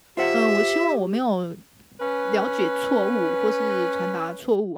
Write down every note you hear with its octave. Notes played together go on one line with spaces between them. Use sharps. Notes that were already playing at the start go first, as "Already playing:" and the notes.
F4 G4 C5 E5 F#5
C#4 B4